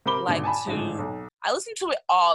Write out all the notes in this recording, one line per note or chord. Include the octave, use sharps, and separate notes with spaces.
C3 A#4 C5 B5 D6 G7
G#1 B2 D3
G#5 A5 B5
G#1 A2 D3 G#3
B1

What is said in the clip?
like to I listen to it all.